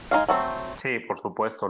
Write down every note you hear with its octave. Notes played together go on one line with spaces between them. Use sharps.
G#3 D#4 F#4 F5
F#3 A3 C4